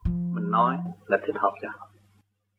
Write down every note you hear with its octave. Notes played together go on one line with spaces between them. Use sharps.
F3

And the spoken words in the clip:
mình nói là thích hợp cho họ.